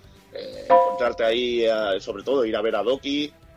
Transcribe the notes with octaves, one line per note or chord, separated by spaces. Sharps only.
C5 F5 B5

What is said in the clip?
eh, encontrarte ahí, a- sobre todo ir a ver a Doki